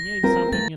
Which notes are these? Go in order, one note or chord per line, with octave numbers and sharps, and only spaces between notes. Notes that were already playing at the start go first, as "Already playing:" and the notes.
Already playing: A#6
C4 F4 A#4
A3 A6